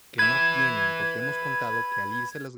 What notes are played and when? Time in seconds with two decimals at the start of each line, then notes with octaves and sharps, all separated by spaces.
0.19 B4 E5 G#6